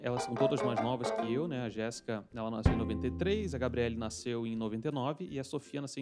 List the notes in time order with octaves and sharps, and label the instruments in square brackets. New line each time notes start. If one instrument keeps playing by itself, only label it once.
[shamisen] A#4 G5 B5
G#3 A#3 E5
G#3 C#5
D4 F5 G5
A3 A#4 C#5
F3 A#3 F4
[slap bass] E2 C4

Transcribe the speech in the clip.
Elas são todas mais novas que eu, né? A Jéssica, ela nasceu em 93, a Gabriela nasceu em 99 e a Sofia nasceu